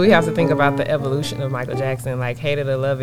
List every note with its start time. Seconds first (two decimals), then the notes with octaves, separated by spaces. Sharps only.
0.04 A3
0.19 A4
0.38 C#3
0.99 A#3
1.23 D4
1.73 G4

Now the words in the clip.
we have to think about the evolution of Michael Jackson, like hate it or love